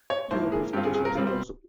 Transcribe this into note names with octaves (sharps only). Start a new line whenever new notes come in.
C#5
G#2 F3 A#3 E4 C5
G#4
G2 G3 C4 F4 G4
G#4
G#4
A#4
G3 C4 F4
C5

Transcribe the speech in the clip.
gdzie po prostu ktoś narysował